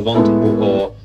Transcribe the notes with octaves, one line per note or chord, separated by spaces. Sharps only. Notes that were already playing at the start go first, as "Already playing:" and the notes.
A2 G#3 B3 E4 A4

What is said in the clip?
wątku o,